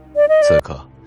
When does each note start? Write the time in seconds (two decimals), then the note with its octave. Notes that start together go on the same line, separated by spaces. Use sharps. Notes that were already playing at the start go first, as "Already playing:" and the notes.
0.16 D5
0.29 D#5
0.42 D5